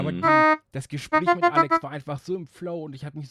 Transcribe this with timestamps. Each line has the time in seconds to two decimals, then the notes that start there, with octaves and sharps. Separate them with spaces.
0.23 E4
0.27 D#4
1.13 D#4
1.27 F4
1.42 F4
1.56 E4
1.71 E4